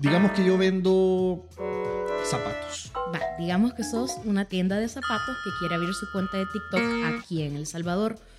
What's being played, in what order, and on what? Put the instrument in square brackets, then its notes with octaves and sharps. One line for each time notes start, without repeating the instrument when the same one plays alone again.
[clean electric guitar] G3 A3 D#4
[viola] F#3 [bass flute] G#4 [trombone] B4 [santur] C5 D5
[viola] D4 E5 [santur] E4 C5 D5
[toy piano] B4 G5 C6 E6
E5 F#5
F5
D4
F#4
F5
[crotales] D#6 F6 A6
[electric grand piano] A#3 C#7